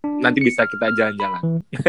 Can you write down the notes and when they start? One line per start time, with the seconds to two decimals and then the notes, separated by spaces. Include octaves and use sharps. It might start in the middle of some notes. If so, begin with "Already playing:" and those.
0.04 D4
0.41 C#7
0.59 F6
0.88 F6
1.20 B5
1.43 E3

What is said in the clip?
nanti bisa kita jalan-jalan.